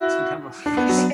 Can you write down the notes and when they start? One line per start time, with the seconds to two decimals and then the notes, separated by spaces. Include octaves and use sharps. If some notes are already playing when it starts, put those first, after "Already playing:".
Already playing: E4 F#4
0.66 D4
0.77 B3
0.89 F#3